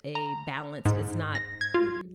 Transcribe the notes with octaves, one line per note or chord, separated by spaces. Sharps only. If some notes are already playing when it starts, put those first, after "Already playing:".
A#5
G#2
A#6
G#6
F4